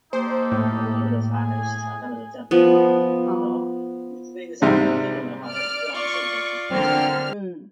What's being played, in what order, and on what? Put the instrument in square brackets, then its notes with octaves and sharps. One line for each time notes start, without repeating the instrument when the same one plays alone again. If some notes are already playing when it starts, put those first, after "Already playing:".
[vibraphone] A#3 [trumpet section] D#4 G4 A4 [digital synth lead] C5
[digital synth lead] A2
[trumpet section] G#4 G#5
[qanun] F3 B3
[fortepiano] G#2 C3 G3
[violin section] D5 F6 D7
[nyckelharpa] F4 D5 [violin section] C#6
[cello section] D3 A#3 [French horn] C4 [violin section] F6